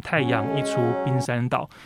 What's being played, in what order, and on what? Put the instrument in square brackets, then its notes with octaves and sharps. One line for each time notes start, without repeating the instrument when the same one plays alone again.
[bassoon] F#3 [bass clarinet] C#4
[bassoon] A3
G#3
F#3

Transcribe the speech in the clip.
太阳一出，冰山倒。